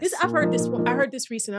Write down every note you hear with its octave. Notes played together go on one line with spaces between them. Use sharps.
A#2
F3 A#3 D#4
A#2
F3 A#3 D#4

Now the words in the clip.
This, I've heard this one. I heard this recently.